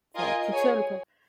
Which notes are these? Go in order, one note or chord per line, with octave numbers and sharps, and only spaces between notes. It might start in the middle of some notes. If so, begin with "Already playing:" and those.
F4 A#4 D#5 G#5
G#4 C#5 G#5